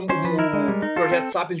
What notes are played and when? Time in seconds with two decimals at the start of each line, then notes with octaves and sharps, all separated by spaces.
0.09 C#4 C5
0.24 F3 B4
0.39 E4 A#4
0.53 G#3
0.68 G3
0.82 D#4
0.96 F4 A4
1.11 C4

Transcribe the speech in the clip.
o, o, projeto Sapiens